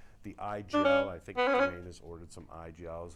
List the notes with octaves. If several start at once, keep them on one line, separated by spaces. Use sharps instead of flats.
D4
C#4
B3
C#4
B3
C#4